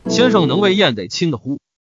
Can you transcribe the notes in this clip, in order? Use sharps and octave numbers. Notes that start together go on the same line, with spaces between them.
B2 F#3 B3 E4 A4